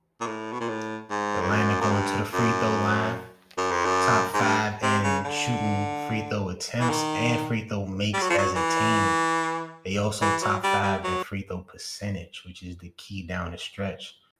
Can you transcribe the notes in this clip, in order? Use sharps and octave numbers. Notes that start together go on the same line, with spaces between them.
A#2
A2
B2
A#2
A2
G#2
F2
F#2
F#2
G2
F#2
F#2
F2
F#2
G#2
G2
C3
C#3
D3
E3
D#3
G3
F#3
F3
F#3
E3
E3
F#3
G3
G3
F#3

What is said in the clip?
Atlanta going to the free throw line. Top five in shooting free throw attempts and free throw makes as a team. They also top five in free throw percentage, which is the key down the stretch.